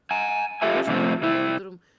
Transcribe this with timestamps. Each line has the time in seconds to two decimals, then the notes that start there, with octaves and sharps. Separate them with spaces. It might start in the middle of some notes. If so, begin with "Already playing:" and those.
0.11 G#5 A#5
0.62 F4 G4 A4 E5 G#5
0.87 G#2 C3 F3 A3 C4
1.22 C3 E4